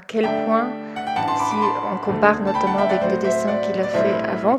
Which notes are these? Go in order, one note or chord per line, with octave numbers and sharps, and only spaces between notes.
G2 D3 A3 D4 E5 G5
F#5
G5
A1 G2 E3 F#5 A5
A5 C6
B5 D6
B5 D6
A5 C6
E1 D2 D3 A3
A5
G5 B5
F#5 A5
E5 G5
D5 F#5
A2 F#3 C4 C5
C5 E5
D5 F#5
D5
B1 A2 G3 C4 E4 C5 E5